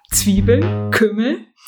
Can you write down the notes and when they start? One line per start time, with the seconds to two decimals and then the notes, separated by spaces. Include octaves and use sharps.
0.12 G2
0.37 G2
0.62 G#2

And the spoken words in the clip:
Zwiebeln, Kümmel,